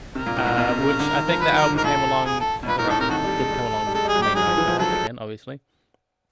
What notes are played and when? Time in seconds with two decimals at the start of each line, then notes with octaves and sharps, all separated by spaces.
0.15 C3 A#4
0.26 A#2
0.36 A2
0.47 A#2
0.58 B2
0.68 C3
0.78 C#3
0.89 C#3
0.99 D3
1.14 D#3
1.28 F3
1.41 D#3 B4
1.52 D#3
1.56 A#4
1.62 D3
1.74 G#2
1.78 A#4
1.84 A#2 A4
2.25 G#4
2.40 A4
2.63 B2
2.68 A#2 B4
2.78 A2 A#4
2.84 G#2
2.89 A2 A4
3.00 C3 A#4
3.10 D#3 F#4 A4
3.24 G3
3.39 G#3
3.52 G3
3.87 G3
3.94 G#3 A4
4.05 G3
4.08 G#4
4.15 F#3
4.22 G3 G4
4.35 F#3 G#4
4.47 F3
4.57 E3
4.68 F3
4.79 F#3 A4
4.89 G#3